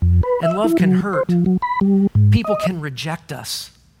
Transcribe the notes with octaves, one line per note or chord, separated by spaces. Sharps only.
F2
B4
E5
E4
F#3
C5
F3
F#3
B5
G3
G#2
D#5